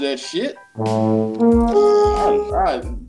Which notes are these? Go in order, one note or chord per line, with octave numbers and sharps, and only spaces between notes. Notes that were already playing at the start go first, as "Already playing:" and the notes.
A2
A#3
G#4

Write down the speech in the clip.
that shit. I, I